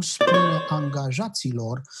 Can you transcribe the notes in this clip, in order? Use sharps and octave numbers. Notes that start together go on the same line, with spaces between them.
D5
C5
C#5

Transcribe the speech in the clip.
spune angajaților